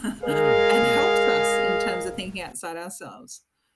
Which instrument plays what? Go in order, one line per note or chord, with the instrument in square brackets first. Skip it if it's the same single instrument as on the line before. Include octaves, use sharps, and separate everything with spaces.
[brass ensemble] G#3 G#4 A#4 D#5 F5